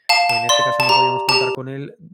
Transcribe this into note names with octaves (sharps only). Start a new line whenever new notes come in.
F5 A5
A5
D5 C6
A5
G4 A#5
G4 A5